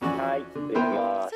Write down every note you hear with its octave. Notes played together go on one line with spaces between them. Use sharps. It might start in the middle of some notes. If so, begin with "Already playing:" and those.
F2 E3 C#4 F#4 D5
D3
B3 E4 A#4 C5 G5